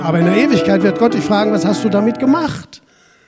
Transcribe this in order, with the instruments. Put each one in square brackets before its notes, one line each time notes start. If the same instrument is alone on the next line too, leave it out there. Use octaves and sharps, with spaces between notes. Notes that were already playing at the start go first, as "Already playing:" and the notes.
Already playing: [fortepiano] D3
E4 F#4
E4 B4
D3 B4
D3 G4
E4 B4
B2
B2
B2